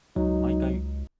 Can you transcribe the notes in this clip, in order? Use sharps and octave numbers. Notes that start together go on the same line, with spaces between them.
C#2 F#3 D#4